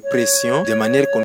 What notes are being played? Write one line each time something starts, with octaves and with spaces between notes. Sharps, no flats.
C#5